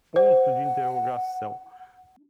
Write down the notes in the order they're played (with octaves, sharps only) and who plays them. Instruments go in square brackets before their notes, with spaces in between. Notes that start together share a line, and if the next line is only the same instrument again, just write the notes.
[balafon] C5 [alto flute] F#5